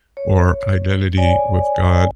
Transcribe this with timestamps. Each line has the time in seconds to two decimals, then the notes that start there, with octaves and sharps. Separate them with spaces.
0.17 C#5
1.17 C#5 D5 G#5